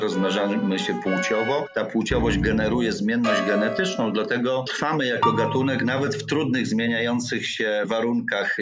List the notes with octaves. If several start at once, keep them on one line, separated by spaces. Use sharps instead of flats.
G3 B4
G#4
C#5 F#5
A#1 D#2 D3
F3
G4 C#5 D#5 E5
A2 D#3 A#5 D6